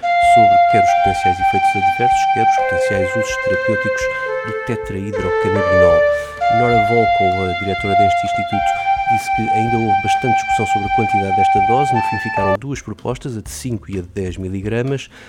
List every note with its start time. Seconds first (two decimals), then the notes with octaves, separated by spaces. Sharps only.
0.03 F5
0.88 G5
2.58 C5
4.27 A4
5.13 C5
5.16 A4
5.56 D5
6.41 F5
6.84 F5
8.53 G5
11.94 A5
12.37 D5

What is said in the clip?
sobre quer os potenciais efeitos adversos, quer os potenciais usos terapêuticos do tetrahidrocannabinol. Nora Volkow, a diretora deste instituto, disse que ainda houve bastante discussão sobre a quantidade desta dose. No fim ficaram duas propostas, a de 5 e a de 10 miligramas.